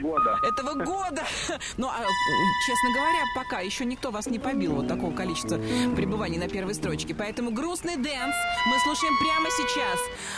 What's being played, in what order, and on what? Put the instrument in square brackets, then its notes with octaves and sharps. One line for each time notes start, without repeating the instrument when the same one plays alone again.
[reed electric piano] D#6
[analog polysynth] B5 A6
[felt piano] C4
C#4
B1
C#6
A2
B3
D#2
G4
D#3
D#2
[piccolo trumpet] F5
B5
C#6
B4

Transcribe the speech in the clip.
года. Этого года. Ну, а, честно говоря, пока еще никто вас не побил вот такого количества пребываний на первой строчке. Поэтому грустный дэнс мы слушаем прямо сейчас.